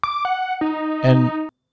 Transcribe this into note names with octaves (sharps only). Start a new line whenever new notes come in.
D6
F#5
D#4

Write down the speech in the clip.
En